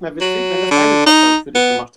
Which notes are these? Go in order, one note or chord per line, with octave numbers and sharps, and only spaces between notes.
F#3
D3
D#4
B3